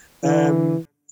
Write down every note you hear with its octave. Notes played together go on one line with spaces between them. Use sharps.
E3